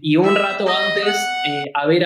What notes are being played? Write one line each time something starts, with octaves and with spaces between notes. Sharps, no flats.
E5
D#5
F#5